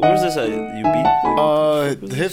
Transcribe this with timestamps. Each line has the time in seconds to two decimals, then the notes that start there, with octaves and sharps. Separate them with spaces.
0.02 D#3 D#5 F#5
0.43 A3 D#4
0.84 D#3 E5 G#5
1.05 F#5 A5
1.25 A3 D#4 G#5 B5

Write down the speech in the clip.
Where's this at? Ubique? Like, Uh, what the fuck was the this Hit?